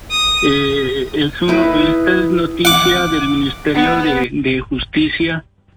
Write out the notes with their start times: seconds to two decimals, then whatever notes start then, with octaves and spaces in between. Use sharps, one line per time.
0.11 D#6
1.48 D#4 E4 B4
2.65 F#5 D6
3.74 B3